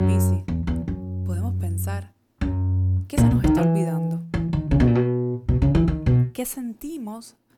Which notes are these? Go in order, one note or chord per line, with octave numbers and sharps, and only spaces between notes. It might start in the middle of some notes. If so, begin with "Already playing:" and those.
Already playing: F#2
E2
E2
F#2
F#2
A#2
B2
D#3
E3
E3
D#3
C#3
B2
A#2
B2
B2
C#3
E3
D#3
B2